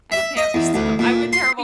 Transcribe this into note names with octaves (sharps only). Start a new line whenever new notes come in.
E5
D#5
E2
D2
A#2
C6